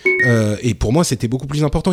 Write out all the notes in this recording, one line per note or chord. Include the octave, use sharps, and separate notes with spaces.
F#4 C#7
A#6